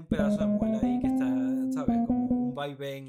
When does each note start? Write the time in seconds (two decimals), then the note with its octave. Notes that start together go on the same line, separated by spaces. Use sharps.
0.11 A3
0.19 G#3
0.40 G#3
0.62 A3
0.83 B3
1.04 C4
1.88 A#3
2.09 B3
2.30 B3